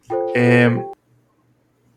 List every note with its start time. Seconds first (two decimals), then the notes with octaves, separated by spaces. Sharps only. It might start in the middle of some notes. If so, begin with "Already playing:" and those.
0.10 F4 A4 C5 G5
0.44 F4 A4 C5
0.77 G4 G5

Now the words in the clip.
eh,